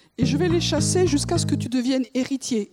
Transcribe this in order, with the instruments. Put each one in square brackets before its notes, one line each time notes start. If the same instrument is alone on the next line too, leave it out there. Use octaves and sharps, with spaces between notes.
[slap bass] F#2 D#3 F#3
A#1
G#2 D#3 G#3
A#1
G#2 D#3 G#3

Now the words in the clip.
Et je vais les chasser jusqu'à ce que tu deviennes héritier.